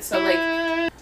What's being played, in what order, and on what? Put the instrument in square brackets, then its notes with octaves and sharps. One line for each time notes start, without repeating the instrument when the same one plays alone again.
[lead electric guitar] E4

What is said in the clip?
So like